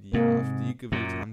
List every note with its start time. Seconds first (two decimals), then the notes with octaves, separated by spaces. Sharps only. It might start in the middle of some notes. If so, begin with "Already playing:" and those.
0.13 G#2 C3 A#3
0.92 F#2 A#2